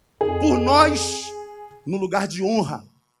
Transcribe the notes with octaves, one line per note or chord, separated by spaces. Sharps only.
F2 G#4